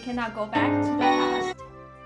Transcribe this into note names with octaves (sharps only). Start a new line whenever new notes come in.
G#2 C4 D4 D#4
B3 F#4 B4 G5 A#5 A#6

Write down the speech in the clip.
cannot go back to the past.